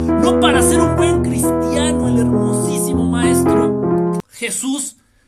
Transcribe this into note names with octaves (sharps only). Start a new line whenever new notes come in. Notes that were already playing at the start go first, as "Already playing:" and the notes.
Already playing: E2
E4
B3
E4
E2 F4
E4
B2
F4
E2
B3 E4
E2
B2
G#3
F3
F2
C3 F4
E4 G#4
G#3
F3
F4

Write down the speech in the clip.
no para ser un buen cristiano. El hermosísimo maestro Jesús